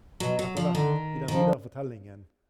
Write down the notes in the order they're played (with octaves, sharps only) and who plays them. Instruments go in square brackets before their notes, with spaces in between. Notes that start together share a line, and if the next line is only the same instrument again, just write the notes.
[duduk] B2 [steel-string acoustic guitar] F#3
[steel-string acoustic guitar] F#3
F3
[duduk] D3 [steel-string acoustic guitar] D#3
[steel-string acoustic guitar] D#3 [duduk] F3